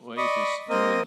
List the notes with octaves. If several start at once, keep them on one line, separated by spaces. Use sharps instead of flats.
D5 D#5 B5 C#6 D#6
A#3 C4 A#4 D#5 D#6